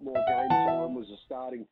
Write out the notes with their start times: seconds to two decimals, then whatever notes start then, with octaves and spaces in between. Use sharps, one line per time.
0.15 E5
0.27 F#5
0.38 G5
0.50 E3 F#5 A5
0.68 E5